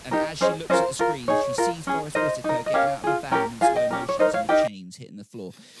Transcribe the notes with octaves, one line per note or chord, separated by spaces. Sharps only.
D#4 G4 A#4
C#4 G#4 C5 D#5
C#4 F4 A#4 C5 D#5
F4 A#4
D#4 G#4 C#5
F4 A#4
C#4 G#4
D#4 A#4 C5 D#5
D#4 A#4
D#5
C#4 G4 A#4 C#5 F5
F4 G#4
C#4 G4 A#4 G5 A#5
F4 G#4 F5 G#5
D#5 G5
C#4 G4 A#4
C#5
D#4 A#4 C5 D#5
C#5 F5
D#4 G4 A#4 D#5 G5